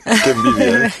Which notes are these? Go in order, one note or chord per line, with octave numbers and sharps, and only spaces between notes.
E5
D6
D5
G#6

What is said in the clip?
Qué envidia, ¿eh?